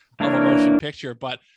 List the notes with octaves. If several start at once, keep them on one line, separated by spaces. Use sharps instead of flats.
E3 A#3 D4 A#4 C#5